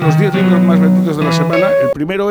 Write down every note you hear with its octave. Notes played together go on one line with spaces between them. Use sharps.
D#3
F#3 B3
E3
C#5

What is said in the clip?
los 10 libros más vendidos de la semana. El primero